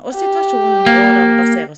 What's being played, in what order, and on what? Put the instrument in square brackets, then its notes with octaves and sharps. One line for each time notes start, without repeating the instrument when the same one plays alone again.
[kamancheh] G4
[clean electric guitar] A#3